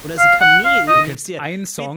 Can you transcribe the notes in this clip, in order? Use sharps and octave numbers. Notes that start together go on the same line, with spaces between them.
F5
F#5
F5
D#5